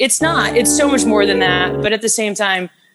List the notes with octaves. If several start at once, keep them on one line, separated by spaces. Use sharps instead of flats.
D2
D4
F#4
B4
A#3
B4
C#2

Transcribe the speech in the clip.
It's not. It's so much more than that. But at the same time,